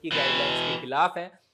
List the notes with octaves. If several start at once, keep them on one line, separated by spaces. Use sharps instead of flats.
B2 E3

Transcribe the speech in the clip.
की गाइडलाइंस के खिलाफ हैं।